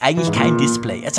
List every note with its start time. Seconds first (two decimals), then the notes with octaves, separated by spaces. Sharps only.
0.17 E3
0.27 G#2
0.36 A#2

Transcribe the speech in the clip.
eigentlich kein Display. Es